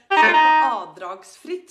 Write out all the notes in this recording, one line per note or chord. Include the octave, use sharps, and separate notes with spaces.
G4
D#4
A3
F4
D#4